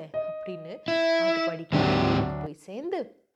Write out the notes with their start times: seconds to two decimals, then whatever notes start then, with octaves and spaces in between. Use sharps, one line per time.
0.14 D#5
0.88 E4
1.72 D2 G#2 F#3 C4 D4 G4